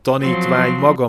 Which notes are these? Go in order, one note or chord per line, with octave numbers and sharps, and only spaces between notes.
F3 F#3 C4